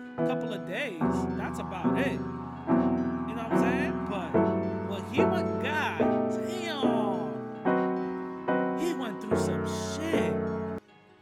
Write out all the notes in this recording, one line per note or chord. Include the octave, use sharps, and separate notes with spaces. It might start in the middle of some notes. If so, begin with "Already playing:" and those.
Already playing: B3
E3 B3 E4
E2 C3 F#3
E2 C3 F#3
E2 B2 F#3 C4 E4
E2 B2 F#3 C4 E4
G2 F#3 A3 E4 A4
G2 F#3 A3 E4 A4
B2 A3 D#4 G4
B2 A3 D#4 G4
F#3 C4 F#4 B4 D#5
F#3 C4 F#4 B4 D#5
F#2 D#3 A3
F#2 D#3 A3